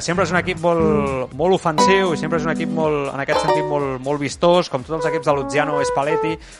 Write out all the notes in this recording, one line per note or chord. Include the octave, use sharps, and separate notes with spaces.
G1 G#2 F3
D#2 C#3 F3 G#3
G3 B3 F#4 B4 B5
D4 D#4 A4 C5 G#5
F#4 D5 A#5
B4
C#4
B4
A4